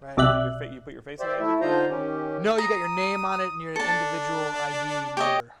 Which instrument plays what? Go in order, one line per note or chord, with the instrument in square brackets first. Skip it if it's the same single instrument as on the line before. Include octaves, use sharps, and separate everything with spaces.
[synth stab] B1 C3 D5 E5 F#6
[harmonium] G4 C5 D5 E5
A3 E4 E5
D3 D#4 F4 C5 A#5
D#3 C#4 G4
[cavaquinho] A#5 [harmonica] D#6
[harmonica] D4 [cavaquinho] A4 A5
[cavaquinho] G4 C#5 D#5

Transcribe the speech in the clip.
Right. You, your fa- you put your face on the ID card. No, you got your name on it and your individual ID number.